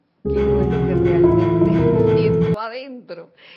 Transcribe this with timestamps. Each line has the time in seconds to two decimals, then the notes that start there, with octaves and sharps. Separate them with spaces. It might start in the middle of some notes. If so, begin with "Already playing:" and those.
0.25 C#2 G#4
0.36 G#4
0.42 C3
0.47 G#4
0.58 F2 F#4
0.77 C#3
0.92 A2 F4
1.10 E3 F4
1.24 A2 E4
1.37 F4
1.44 E3
1.61 C2 E4
1.78 B2 A#4
1.95 A2 A4
2.12 E3
2.29 F2